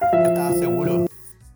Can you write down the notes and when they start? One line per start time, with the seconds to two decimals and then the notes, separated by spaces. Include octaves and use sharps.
0.01 F5
0.13 F3 E5
0.49 F3
0.85 F3